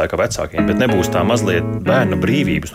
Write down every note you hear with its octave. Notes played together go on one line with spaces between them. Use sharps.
G#3 D#4 E5
A2 A3 B3 G#4 C#5 G#5
D3 F#3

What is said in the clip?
laiku vecākiem, bet nebūs tā mazliet bērna brīvības.